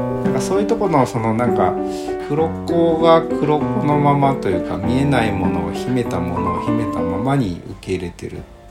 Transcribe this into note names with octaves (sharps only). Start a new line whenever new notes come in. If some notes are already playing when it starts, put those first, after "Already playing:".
Already playing: B2 C5 D5
G4
G3
D4
G4
A2
G3 F#4
D4
F#4
F#2
F#3 E4
E4
B3 F#4
C4 G4
B2
F#3 A4
A3 B4
D4 D5
E2
D3 G5
G3
F#4
B2
A3 B5
C6
B5
D4
B3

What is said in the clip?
なんかそういうところのそのなんか黒子が黒子のままというか見えないものを秘めたものを秘めたままに受け入れてる、